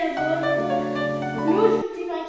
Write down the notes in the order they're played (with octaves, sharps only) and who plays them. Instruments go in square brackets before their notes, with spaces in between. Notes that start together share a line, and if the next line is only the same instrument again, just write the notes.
[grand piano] C#3 [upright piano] F#5
[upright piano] D5
[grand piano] F#3 A3 D4
[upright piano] C#5
[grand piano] C#3 [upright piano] D5
[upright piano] F#5
[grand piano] F#3 A3 D4 [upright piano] B5
[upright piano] A5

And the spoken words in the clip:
a bordo. L'ultima